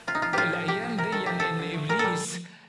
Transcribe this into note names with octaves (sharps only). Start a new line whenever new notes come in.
C3 F4
D#4
F3 F4
A2 F4 G4
F3
C3 G4
F3
C3 A#4
D#3 A4
C3 G4
F3 A4
D3
A3
A#2 A#4
G3 A4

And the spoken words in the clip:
الأيام دي إن إبليس